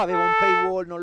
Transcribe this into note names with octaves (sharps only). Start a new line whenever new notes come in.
A4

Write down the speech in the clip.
avevo un paywall, non